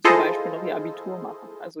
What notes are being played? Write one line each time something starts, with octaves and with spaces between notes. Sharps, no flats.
E4 F4 G#4 A4 C5 D#5